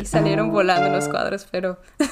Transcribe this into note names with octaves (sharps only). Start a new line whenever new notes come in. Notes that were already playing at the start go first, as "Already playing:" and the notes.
D#3 E4
D3 F5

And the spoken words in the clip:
Y salieron volando en los cuadros, pero.